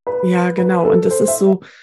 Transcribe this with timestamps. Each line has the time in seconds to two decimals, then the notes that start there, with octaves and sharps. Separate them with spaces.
0.07 B4
0.58 B4
0.85 A4
1.11 C5
1.28 E5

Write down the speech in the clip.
Ja, genau. Und es ist so,